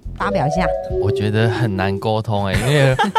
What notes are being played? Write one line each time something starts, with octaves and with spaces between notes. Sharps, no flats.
B4
D5
F#5
E5
C#5
F#4
G4
F#4
E4
G4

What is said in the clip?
发表一下，我觉得很难沟通哎、欸，因为